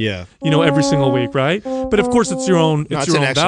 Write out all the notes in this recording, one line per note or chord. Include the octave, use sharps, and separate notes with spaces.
C#4
C4
B3
C4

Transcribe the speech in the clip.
Yeah. You know, every single week, right? But of course it's your own it's that's your an own excellent.